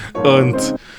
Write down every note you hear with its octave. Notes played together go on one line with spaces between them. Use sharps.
G#2 F3 A#3 F4 C#5
C#3 G#3 C4 D#4 C5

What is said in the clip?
Und